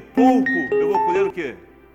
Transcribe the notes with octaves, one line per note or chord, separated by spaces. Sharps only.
C4
A#6
G#4
A5
G4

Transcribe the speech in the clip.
pouco, eu vou colher o quê?